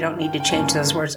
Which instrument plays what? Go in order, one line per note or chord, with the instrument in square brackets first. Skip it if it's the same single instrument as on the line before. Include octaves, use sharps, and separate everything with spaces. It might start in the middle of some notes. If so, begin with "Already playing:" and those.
Already playing: [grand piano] G2 D#3 A#3 C#4
G5
G5
G2 D#3 A#3 C#4 G#5